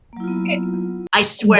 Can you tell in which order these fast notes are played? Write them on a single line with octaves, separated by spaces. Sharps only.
A#3 F#3 E4 F4 B3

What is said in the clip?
is? I swear.